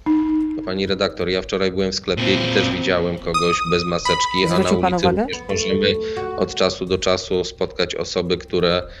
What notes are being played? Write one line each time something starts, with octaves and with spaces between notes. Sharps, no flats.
D#4
A#2 C4
D#6
B5
B3
A3
F#4